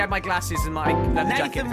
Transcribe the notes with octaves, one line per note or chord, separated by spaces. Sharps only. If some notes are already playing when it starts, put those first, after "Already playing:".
Already playing: D#4 D6
C#6
C6
E3 G3 C4 F4 A5
G#5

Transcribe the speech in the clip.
had my glasses and my leather jacket. Nathan